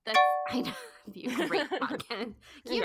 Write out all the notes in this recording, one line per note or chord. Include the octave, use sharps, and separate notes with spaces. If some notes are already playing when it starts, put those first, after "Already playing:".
D5 F#5 C#6 A6 D7